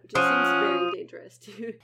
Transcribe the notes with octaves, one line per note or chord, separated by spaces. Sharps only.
F3 C#4 F#5 D#6 D#7